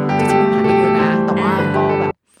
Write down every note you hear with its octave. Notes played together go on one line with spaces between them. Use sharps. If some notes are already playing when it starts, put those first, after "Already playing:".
Already playing: D3 G3 B3
G2 G4
G2 A4
G4
A3
B2
A4
B2 G4
A3 A4
E3 C5
G3
G2
G2
D3 B4
F3 G4
A4